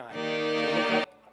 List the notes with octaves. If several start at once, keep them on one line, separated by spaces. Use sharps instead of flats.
D#3 A#3 D#4 G4 D5